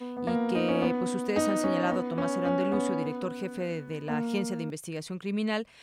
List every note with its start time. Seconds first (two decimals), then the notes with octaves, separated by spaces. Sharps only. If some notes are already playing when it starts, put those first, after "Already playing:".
Already playing: B3
0.17 B3
0.27 A#3
0.55 D#4
0.68 C#4
0.82 B3
1.36 D#4
1.64 C#4
1.91 B3
2.18 C#4
2.45 C#4
2.72 B3
4.08 A#3